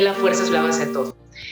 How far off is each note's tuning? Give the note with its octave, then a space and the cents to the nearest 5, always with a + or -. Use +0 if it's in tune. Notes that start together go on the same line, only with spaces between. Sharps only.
A#3 +0 G4 +0